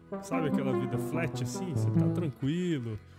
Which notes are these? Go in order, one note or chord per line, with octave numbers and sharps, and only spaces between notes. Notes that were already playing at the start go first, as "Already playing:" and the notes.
G3
C4
G3
F4
B2
B2
B2
G3
A2
E3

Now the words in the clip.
Sabe aquela vida flat assim? Você tá tranquilo,